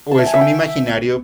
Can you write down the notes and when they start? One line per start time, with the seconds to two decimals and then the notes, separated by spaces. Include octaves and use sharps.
0.11 A5
0.19 E5
0.26 G#5
0.34 E5
0.41 G5